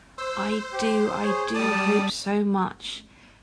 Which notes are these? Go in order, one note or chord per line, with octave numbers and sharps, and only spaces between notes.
C5 E6
G4
G#4 C#5
G3 D5 A5 D#6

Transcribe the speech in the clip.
I do. I do hope so much